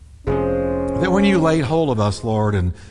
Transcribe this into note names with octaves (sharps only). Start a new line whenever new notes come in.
F1 C3 F3 G#3 C#4 G#4 C5